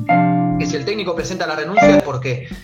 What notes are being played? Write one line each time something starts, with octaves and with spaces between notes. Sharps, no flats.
C3 F3 D4 F5
F5
D3 G3 D4 D5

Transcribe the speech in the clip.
que si el técnico presenta la renuncia es porque